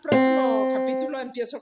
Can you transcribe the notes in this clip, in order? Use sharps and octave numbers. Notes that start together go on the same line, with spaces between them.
C4